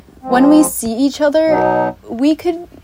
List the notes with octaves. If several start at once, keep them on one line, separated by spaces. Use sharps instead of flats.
F3 G#3 C4
B2 F#3 B3 D#4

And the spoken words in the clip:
When we see each other, we could